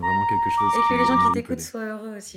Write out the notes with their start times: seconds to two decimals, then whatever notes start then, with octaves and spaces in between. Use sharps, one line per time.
0.02 A#5
0.57 D6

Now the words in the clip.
vraiment quelque chose. Et qui, que les gens qui t'écoutent soient heureux aussi.